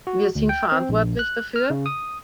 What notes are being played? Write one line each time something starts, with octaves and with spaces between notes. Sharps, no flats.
F#4
D2
G5
C4
A#1
F#6
F6
C#3
D#6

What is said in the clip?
Wir sind verantwortlich dafür.